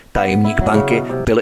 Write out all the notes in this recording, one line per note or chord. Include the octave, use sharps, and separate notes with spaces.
B3
E4
F#3
C#3
B2
C3